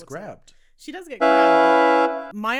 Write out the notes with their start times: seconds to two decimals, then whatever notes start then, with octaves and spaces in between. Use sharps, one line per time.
1.21 C#4 E4 B4 E5 F5